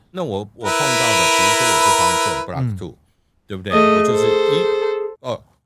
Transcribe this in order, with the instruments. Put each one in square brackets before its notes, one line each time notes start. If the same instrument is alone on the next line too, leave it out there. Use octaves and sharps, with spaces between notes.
[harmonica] E4 A#4 B4
[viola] A3 D#5 [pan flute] G#4
[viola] A4 C5